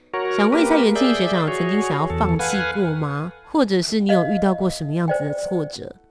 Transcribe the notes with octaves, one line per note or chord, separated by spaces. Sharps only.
F#4 A#4 C#5
A#3 G4 A#4 B4
G#4 D5 E5 G6
F#4 G#4 C#5
E2 A4
B4 F5 F#5 G#5
D#5 F5
C5 D5 G5